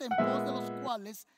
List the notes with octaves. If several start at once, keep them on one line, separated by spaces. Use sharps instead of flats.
F#5
A#2 G#3 B3 E5